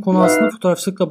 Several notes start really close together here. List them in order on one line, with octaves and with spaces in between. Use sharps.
D#4 F#4 B4 E5 F5